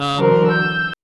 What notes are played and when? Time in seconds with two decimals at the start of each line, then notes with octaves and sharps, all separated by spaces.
0.15 D3 E3 F#3 F#4 A#4 C5
0.47 E6 G6